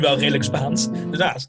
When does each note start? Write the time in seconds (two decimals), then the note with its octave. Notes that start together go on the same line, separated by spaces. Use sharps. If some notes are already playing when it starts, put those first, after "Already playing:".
Already playing: D3 C5
0.15 A3 B4
0.41 B2
0.67 A3
0.92 F3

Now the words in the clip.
wel redelijk Spaans. Dus nou,